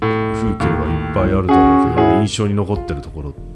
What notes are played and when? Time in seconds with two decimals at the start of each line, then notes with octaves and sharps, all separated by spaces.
0.02 A2
0.60 D#2 A2
1.16 C2
1.49 C#4 F#4 G#4
1.97 C#4 E4 F#4 G#4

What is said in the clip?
風景はいっぱいあるだろうけど、なんか印象に残ってるところ